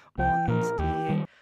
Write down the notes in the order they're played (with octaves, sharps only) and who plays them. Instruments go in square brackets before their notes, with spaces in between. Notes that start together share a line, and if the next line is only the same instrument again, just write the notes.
[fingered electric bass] C2 [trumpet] G5
[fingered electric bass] A#2 F3 [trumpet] A#4
[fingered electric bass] D#2 [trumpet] G4
[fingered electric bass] D#3 G3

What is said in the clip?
und die